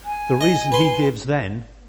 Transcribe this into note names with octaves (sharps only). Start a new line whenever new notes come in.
G#5
D#5
B4 C6